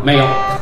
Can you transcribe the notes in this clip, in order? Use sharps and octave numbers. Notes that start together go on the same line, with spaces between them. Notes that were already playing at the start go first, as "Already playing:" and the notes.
G4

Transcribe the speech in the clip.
没有。